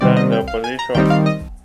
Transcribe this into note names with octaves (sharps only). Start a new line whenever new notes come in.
C3 D#3 G3 C4 D5
D#5
G5
F5
G#5
A#5
D#3 G3 C4 D#4 G5
F5
D#5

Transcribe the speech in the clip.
then the opposition